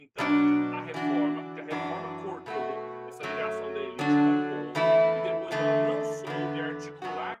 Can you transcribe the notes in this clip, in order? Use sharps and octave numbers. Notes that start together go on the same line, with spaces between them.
B2 F#3 D4
E3 D4 F#4
F#2 E3 D4 F#4
B2 A3 F#4
F#2 F#3 A3
D3 F#3 D4 F#4
E2 E3 A3 E4
E2 D3 A3
E2 D3 B3
F#2 F#3 B3 F#4